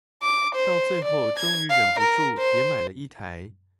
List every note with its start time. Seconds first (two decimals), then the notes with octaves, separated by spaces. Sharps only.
0.23 D6
0.55 C5
1.04 D5
1.39 G#6
1.70 F5
1.99 A#4
2.38 C5